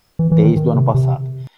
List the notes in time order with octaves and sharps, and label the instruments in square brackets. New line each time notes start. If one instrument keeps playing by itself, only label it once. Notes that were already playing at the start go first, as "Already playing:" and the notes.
[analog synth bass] E3
E3
D#3
D#3
C3
C3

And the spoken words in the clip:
desde o ano passado.